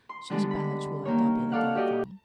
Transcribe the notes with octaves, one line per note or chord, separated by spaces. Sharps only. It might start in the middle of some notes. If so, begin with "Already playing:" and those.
C6
D3 G3 G#3 B3
B5
D#3 A#3 C#5
A4 C#5 D5 F5 F#5
F#4 G4 D5 D#5 G5